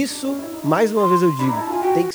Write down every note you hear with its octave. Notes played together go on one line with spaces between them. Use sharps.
D4
C#4
E4
D#4
C6
D4 B5
A#5
E4
A5
F4
G#5
F#4 G5